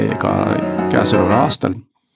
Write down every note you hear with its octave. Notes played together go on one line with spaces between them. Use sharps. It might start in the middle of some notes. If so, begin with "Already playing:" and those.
Already playing: F#3 G3 C5
F#2
D#3 E4
E4
F#2
D#4
F#3
F#2 F#4
D#3 B4
F#2 C5
G3 D#5